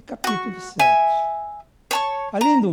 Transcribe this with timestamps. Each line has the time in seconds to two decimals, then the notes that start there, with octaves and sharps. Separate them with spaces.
0.24 F#4 C#6
0.79 E5 G#5
1.91 C#5 A5 C#6
2.41 A#5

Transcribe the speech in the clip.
capítulo 7. Além do